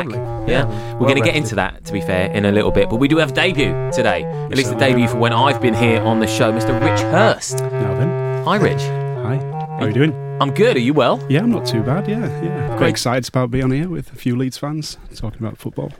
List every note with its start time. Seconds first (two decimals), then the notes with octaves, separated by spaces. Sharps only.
0.11 B2
0.25 A#2
0.39 A2
0.53 A#2
1.80 E3
2.43 G3
2.53 F#3
2.65 F3
2.78 F#3
2.92 F3
3.00 C#3
3.06 D3
3.27 C3
3.41 B2
3.55 C3
3.90 F3
4.05 F3
4.19 E3
4.33 D3
4.61 B2
4.75 A#2
4.87 B2
4.99 A#2
5.10 B2
5.22 A#2
5.59 A2
5.73 A#2
5.87 G#2
6.02 A2
6.80 A2
6.85 G#2
7.00 A2
7.14 A#2
7.48 C3
7.70 C3
8.54 C#3
9.15 B2
9.27 C3
9.38 C#3
9.52 D#3
9.66 D#3
9.81 C#3
9.92 C3
10.03 C#3
11.07 C#3
11.50 A#2
11.61 B2
11.71 C3
11.81 C#3
11.91 D3
12.68 A#2
12.75 A2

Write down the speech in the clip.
lovely. Yeah, Yeah, we're well going to get into that, to be fair, in a little bit. But we do have a debut today. At least a certainly do. debut for when I've been here on the show, Mr. Rich Hurst. Now then, Hi, Rich. hi. How are you doing? I'm good. Are you well? Yeah, I'm not too bad. Yeah, yeah. Great. excited about being here with a few Leeds fans talking about football.